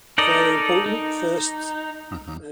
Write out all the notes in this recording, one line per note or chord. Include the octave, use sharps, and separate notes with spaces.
D#4 A4 A#4 D5 D#5
D#4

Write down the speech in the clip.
Very important, first Mhm.